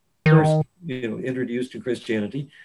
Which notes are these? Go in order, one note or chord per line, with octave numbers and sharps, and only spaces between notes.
D#3